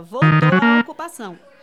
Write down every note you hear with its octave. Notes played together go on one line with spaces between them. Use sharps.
D#3
D#3
D#3
F#3
A#3